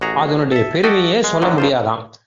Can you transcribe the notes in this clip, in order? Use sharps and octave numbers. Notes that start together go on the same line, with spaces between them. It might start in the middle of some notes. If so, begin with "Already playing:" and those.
A1 F#4 G#4 A#5
A4 E5
F#4 G4 A4 D#5 G5
G#3
F#2 A2 D3 F#3
G2 F4 C5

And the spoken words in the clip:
அதனுடைய பெருமையே சொல்ல முடியாதாம்.